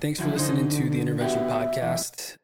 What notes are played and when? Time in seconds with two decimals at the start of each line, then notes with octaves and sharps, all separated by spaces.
0.18 D3 F3 F#3 E4
0.36 D#4 C5
1.21 B3 F#4 G4 E5
1.82 B1 E3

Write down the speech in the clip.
Thanks for listening to the Intervention Podcast.